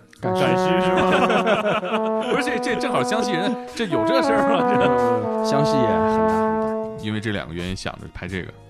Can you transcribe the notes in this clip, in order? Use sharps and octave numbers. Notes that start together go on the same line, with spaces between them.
F#3
A3
B3
E4
C#4
B3
A3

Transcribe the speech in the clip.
赶赶尸是吗？不是这这正好湘西人这有这事儿吗？这湘西也很大很大。因为这两个原因想着拍这个，